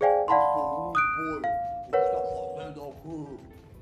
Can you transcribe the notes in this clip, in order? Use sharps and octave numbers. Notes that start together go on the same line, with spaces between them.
G#4 C5 D5 F5 G5 G#5
D5 F5 F#5 A5 B5 C6
D#6 F#6 D7
F5
A#4 B4 C#5 F#5